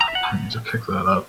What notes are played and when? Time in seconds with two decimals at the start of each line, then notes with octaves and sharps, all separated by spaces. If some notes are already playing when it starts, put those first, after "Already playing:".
0.01 A#5
0.08 E5
0.15 F#5